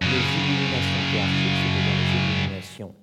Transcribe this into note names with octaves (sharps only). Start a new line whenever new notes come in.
F#2 C#3